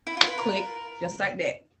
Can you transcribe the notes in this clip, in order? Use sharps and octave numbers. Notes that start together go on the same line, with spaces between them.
E4
F4
B4
A#4